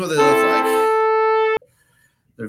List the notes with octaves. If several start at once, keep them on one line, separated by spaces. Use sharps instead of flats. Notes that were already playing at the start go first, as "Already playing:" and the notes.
C4 E4 A4
A4